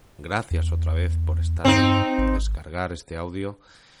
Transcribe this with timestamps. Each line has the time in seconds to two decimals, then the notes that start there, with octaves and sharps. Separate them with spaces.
0.51 E2
1.64 G2 C4 D#4
2.18 G#1